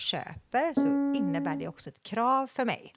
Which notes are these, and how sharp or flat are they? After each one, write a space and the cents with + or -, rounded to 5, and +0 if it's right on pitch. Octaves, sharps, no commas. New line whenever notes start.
C#4 +20